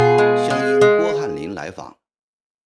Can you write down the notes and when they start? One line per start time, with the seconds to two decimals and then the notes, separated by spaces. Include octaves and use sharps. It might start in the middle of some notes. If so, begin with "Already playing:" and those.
Already playing: B2 F4 G#4
0.18 G#3
0.50 G#3
0.81 G#3